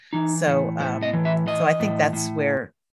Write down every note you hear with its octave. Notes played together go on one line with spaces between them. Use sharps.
E3 D#4
A2
A2 C5
D#5
E3
E5
E3 D#5
A2
A2